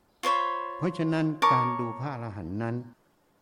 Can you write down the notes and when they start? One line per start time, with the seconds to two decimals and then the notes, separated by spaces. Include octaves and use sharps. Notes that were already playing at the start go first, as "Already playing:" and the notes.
0.23 F4 C5 C#5 B5
1.42 A#4 C#5 A5 D6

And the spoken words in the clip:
เพราะฉะนั้นการดูพระอรหันต์นั้น